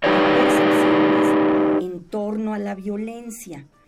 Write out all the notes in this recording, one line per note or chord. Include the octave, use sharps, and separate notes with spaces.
D#4 G4 B4 C#5 D5